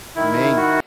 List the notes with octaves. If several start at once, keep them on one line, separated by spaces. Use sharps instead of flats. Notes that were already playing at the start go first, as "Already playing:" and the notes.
D#3 E4
F#4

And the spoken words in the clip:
Amém.